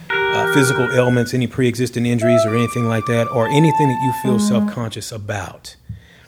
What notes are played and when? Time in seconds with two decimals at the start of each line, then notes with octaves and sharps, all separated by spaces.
0.10 G4 A#4 F#6
2.21 E5
2.48 D6
3.42 A5
4.25 G#3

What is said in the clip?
uh, physical ailments, any pre-existing injuries or anything like that, or anything that you feel self-conscious about.